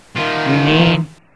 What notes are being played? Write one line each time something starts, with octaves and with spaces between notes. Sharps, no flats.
D#3 F4